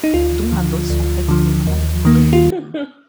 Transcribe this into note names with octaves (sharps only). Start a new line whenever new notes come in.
D#4
D2 F4
D3 F3
D2
D3 F3
D#2
D#3 A#3
F4